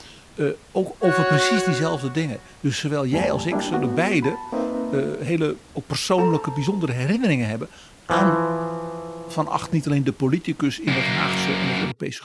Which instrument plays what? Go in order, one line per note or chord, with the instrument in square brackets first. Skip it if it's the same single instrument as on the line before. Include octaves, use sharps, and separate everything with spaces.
[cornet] F#4 [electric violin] C#5 F#6
[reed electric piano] E2 G2 G3 A3 G#5 A5
G3 A#3 D4 E4 G4
B3 F#4
A5 B5
A#3 C4 D#4 B4 E5
[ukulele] A4 C5 A5 A#5
[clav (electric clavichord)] E3 F3
[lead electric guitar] F#2 A#3